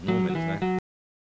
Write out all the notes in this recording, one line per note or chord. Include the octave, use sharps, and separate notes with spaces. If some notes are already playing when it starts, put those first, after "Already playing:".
F#3
F#3
E3
F#3